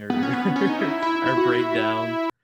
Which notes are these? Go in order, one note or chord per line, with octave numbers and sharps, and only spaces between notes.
B3
C#4
B3
C#4
D#4
E4
E4
E4
F#4
E4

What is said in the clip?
her her breakdown,